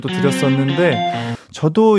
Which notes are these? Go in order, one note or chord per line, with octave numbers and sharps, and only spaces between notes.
F#3
C4
F3
F5
A#2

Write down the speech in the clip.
또 드렸었는데 저도